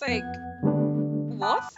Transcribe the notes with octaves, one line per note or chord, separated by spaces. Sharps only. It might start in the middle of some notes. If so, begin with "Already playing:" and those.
F2 B3 F#5 G#6
D3 G3 A3 B3 D4
F#5 A5 B5 D6 D#6 F#6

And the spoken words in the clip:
like, what?